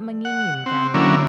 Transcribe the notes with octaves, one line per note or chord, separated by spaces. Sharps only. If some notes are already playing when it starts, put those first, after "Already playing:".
F#5
C4
D3 F#3 A#3 C#4 E4